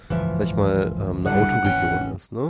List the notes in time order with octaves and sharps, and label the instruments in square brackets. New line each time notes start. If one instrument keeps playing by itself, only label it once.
[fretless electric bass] F#1 C#2 G#2 [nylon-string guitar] E3 F3 E5
[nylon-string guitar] D3 G3 E4 [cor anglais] F#5
[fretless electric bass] G#1 E3 [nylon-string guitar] C#4 G5